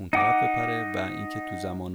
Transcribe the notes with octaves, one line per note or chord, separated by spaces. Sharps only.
D#4 F#5 D6